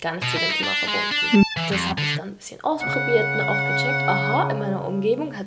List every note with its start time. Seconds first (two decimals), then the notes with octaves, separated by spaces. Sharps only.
0.23 B2
0.37 E4
0.51 D#4
0.64 D4
0.88 G#3
1.11 D4
1.35 A5
1.57 E3
1.72 F2
1.98 D3
2.81 C#3 F#5